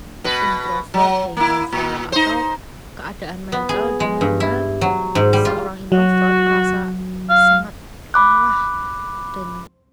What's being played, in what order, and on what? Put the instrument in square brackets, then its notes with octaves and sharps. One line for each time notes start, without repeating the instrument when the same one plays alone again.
[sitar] B2 B4
F#3
A#3 E4
A#2
D#4 C5
[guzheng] B3
G#4
G#3
G2
E4
F#3
G#2
G3
F4
[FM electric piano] F#3 [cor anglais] F#4
[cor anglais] F5
[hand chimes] B5 D6 F#6